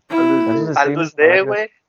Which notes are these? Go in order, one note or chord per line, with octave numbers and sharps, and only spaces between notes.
E4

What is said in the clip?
Aldo Aldo D, güey.